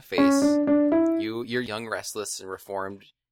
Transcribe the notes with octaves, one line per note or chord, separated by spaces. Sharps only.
C#4
D4
D4
E4